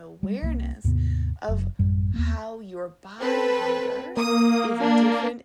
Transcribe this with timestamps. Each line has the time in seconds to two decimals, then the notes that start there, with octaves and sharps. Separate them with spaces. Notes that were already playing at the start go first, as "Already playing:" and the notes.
0.23 G3 G#3
0.42 C2 F3 A#3
0.84 D#2 G#2 C3 B3
1.48 F#1 F#2
1.79 A1 F#2 G3
2.14 D#2 A#3 B3
3.19 C4 A4 B4
4.17 A#3 D#6
4.81 D4